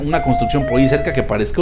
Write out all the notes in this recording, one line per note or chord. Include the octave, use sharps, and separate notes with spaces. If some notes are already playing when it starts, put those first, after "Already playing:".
F5
D#5
E5